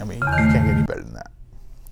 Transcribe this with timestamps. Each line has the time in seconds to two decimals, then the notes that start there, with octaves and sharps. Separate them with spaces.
0.22 C#3
0.27 E2
0.33 D#3
0.38 A3